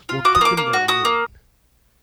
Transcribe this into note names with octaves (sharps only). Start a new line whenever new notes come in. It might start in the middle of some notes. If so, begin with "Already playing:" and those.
F4
F#4 D6
D#6
A#3 D6
A#3
F#4
F#4 D#6
A#3